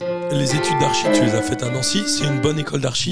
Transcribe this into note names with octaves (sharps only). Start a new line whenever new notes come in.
F3
A3 F4 G4 F5 A5
G#3 D#4 E4 C5 D5 E5
D#2 B3 F#5
D4
D4 G4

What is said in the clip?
les études d'archi, tu les as faites à Nancy. C'est une bonne école d'archi.